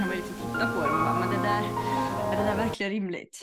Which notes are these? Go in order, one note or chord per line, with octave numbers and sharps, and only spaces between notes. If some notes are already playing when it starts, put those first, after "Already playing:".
Already playing: C4 G6
G#3
G#3
A#2
A#2 F6
A#2
G#3 C#6
D#6
A#2 C#6
F3 C#6
C4
G#3 C6
G#3
G#3 A#5
C4 G#5
G2
D#5
G2
F2 G5
D#3